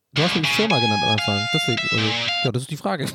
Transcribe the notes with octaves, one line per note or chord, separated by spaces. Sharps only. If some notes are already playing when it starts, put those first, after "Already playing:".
C2
C#3
G#5
F5
E5
A#2
F5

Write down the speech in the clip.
Du hast nämlich Firma genannt am Anfang, deswegen, also, ja, das ist die Frage.